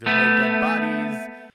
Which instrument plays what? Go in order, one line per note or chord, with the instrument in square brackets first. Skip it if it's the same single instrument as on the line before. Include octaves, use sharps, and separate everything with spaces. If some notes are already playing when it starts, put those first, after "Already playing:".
[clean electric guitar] A3 B3